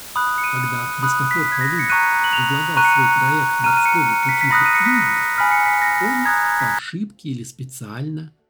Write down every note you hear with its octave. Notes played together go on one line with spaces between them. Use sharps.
B5 D#6 F#6
C#7
D#7
B5 D#6 F#6
B6
G#6
A#6
C#7
A#5 C#6 F#6 D#7
F#7
F7
A#5 C#6 F#6 D#7
C#7
D#7
A#5 F6 D#7
D#7
C#7
C#7
B6
B6
B5 D#6 F#6 A#6
D#7
C#7
B6
A#6
G#5 B5 F6 B6
C#7
B6
A#6
A#5 D#6 F#6 G#6
B6